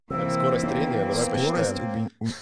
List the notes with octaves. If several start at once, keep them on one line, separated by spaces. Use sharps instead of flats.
C3 E3 A#3 C4 E6
B3 C#5